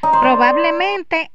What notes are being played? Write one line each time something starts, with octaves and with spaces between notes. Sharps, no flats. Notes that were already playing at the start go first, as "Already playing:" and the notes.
D#4
C5
D5